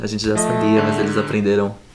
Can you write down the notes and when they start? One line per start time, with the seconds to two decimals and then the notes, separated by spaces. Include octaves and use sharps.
0.35 F3 A3 D#5
0.76 G#2 D3 G#3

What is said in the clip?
A gente já sabia, mas eles aprenderam